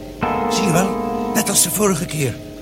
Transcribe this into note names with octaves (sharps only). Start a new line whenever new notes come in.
G#3 A#3 B3 A4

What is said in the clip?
Zie je wel? Net als de vorige keer.